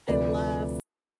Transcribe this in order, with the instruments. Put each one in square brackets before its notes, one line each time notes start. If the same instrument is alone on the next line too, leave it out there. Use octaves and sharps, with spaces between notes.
[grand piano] D2 C3 F3 B4 D5